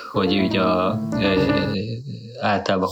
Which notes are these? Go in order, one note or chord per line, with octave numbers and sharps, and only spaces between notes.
C#4 A4
F4
A2 E4
D#4
A#3
A2
C#2 D4
D4
C#3 D4
D4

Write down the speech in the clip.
hogy ugye a, általában